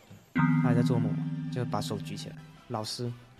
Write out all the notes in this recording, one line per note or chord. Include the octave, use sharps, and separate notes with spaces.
D#3 F3 B3 C4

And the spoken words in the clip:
他还在做梦嘛，就把手举起来。老师，